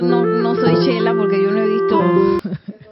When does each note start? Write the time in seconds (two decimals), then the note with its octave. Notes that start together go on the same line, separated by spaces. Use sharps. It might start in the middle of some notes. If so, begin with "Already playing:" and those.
Already playing: F3
0.09 G4
0.24 A4
0.41 G4
0.57 A4
0.66 E3
0.72 F3 A4
0.82 G4
0.90 F4
1.00 G4
1.90 G3 E4
2.00 F3 F4
2.16 G3